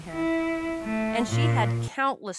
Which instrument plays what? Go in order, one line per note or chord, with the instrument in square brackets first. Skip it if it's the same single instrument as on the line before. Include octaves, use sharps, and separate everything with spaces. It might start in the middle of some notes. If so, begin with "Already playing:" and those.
[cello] E4
A3
A#2